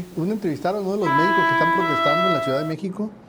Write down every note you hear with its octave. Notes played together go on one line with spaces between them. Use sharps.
E4
E5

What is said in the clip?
un entrevistaron uno de los médicos que están protestando en la Ciudad de México,